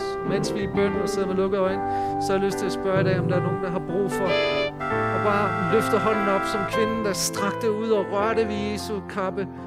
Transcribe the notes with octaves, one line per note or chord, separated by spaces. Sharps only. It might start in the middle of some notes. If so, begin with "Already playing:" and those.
D3 D#3 F#3 G#3 A3 C4
E4 F#4 A4 A#4 C5
E1 A#6
E2 G2 G5 A5 C#6 C7
G#3 A3 D4 G#4 A4 D5
G2
G5
A#2 D3 E3 F4 B4
E4 G#4 D5
G4 E5 F5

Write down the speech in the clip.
Og mens vi er i bøn og sidder med lukkede øjne, så har jeg lyst til at spørge dig, om der er nogen, der har brug for og bare løfter hånden op som kvinden, der strakte ud og rørte ved Jesu kappe.